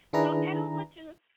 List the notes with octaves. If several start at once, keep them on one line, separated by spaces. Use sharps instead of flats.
D#3 D4 E4 G#4 B4 A#5